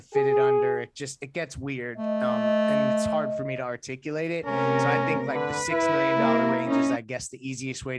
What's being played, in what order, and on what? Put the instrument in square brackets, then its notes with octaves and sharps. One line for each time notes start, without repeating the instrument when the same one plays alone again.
[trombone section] G#4
[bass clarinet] A3 [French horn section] D#5
[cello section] C3 A3 A#4 [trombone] C#4
[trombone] D3 [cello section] B4
[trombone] E4
[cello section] A#3 A#4
C#4 D#4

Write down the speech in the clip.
fit it under. It just it gets weird um, and it's hard for me to articulate it. So i think like the six million dollar range is i guess the easiest way